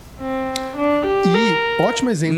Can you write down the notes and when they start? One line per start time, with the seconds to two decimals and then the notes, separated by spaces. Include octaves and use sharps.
0.20 C4
0.77 D4
1.07 G4
1.35 A#4